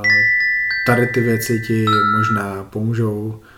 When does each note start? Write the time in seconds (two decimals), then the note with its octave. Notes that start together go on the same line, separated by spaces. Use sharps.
0.04 B6
0.10 A6
0.40 A6
0.71 G6
1.87 E6
1.93 F6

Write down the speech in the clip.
tady ty věci ti možná pomůžou